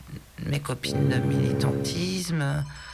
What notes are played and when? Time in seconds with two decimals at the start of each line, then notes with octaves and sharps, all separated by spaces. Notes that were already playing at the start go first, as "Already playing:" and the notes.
0.84 C#2 G2 A#2 G5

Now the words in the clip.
mes copines de militantisme